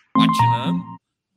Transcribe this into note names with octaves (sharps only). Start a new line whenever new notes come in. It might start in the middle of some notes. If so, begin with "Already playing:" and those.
E3 A3 C4 C6
C6
A#2 A#5
F3 C4